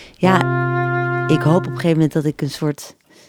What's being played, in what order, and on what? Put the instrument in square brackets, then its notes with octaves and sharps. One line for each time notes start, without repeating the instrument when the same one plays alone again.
[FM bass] C3 [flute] F4